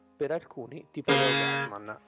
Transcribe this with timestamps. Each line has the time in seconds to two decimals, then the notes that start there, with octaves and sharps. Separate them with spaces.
1.08 C#3 A#3